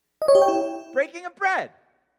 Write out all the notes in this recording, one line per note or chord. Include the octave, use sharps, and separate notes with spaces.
D#5
C#5
G4
G5
E4